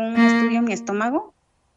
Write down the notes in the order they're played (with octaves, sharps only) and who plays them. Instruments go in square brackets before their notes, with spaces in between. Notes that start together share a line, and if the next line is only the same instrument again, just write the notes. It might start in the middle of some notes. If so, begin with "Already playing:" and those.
[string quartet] A#3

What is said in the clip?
un estudio en mi estómago.